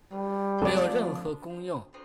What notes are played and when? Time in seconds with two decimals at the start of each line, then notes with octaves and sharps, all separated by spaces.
0.12 G3
0.62 F3 A3 C4 A4 D5